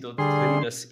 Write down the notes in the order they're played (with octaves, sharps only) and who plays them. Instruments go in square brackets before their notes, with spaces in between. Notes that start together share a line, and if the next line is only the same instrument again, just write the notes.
[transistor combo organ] D3 C6 [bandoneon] G3 G#4